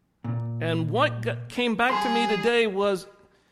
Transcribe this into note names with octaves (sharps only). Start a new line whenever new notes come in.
A#2
G3 G#4 A5 C6